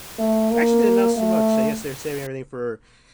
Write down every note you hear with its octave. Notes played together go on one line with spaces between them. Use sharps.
A3
A#3
A3